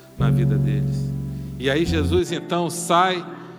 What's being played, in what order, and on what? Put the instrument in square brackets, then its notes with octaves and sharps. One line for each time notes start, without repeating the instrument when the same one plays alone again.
[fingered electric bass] C#2 C#3 F#3 A#3
F2 F3 B3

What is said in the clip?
na vida deles. E aí Jesus então sai